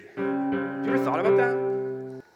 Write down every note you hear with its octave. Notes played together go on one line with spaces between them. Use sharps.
C#3 G3 C4
C#3 G3 C4
C3 G3 C4
C3 G3 C4